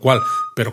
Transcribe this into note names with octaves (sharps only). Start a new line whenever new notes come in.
D#6